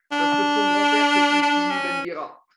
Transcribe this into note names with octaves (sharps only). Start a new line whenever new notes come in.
D4
D4
C#4